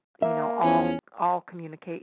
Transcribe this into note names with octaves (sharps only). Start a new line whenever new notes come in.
A#3 E5
E2 F3 C#4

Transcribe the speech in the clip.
you know, all all communicate.